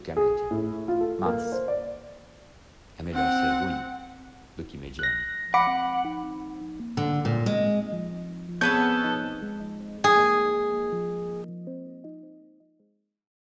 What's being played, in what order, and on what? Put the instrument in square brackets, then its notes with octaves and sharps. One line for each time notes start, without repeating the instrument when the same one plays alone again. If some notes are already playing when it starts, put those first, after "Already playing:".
[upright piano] G#4
A2
F4
A4
A#3
C5
D5
[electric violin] C4 F#5
[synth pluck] F#6 A#6
[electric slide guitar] F#5 [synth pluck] B5 D6
[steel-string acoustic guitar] D3
A#2
G#3
[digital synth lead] B3 [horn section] G#4 A5 [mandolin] A4 B4 C#5 [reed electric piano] G6
[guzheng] G#4